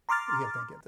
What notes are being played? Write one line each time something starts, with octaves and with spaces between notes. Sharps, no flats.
A#5 C6 D6 F6 A6